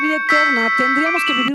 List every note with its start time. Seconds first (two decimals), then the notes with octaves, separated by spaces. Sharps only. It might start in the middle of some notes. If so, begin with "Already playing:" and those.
Already playing: C#6 G6 C#7
0.29 C#6 E6 G6 B6
1.06 D6 G6 D7
1.16 E7
1.27 F#7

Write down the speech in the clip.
vida eterna tendríamos que vivir